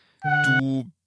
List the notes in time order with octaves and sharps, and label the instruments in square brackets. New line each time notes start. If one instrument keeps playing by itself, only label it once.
[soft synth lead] D3 [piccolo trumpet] F#5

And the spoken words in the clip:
du